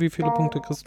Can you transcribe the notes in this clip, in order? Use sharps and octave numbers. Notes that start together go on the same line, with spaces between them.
A#3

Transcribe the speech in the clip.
wie viele Punkte kriegst